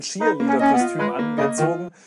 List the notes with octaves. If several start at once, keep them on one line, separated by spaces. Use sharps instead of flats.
D#4 B4
A#3
C#4
C#4 D#5
B3
F4
G#3 B4
A#3
C#3 D#5
D#3 F4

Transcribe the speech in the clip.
Cheerleader-Kostüm angezogen.